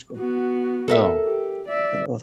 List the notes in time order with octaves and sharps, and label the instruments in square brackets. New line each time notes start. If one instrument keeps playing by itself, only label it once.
[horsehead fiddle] B3 F#4
[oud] A4 A#4 E5
[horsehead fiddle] G4
D5 E5